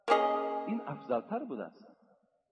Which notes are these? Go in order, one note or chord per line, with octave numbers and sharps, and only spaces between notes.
A#3 C#4 G#4 D#5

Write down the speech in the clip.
این افضلتر بوده است.